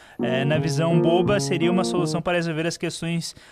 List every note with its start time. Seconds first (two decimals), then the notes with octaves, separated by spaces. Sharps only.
0.19 F#3 A#3
0.54 C#3
0.90 F3 A#3
1.26 C#3
1.61 F3 A#3
1.97 D#3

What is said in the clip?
É, na visão boba, seria uma solução para resolver as questões